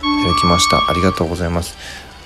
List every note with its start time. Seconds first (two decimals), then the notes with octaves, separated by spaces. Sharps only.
0.03 D4 C#6
0.29 D6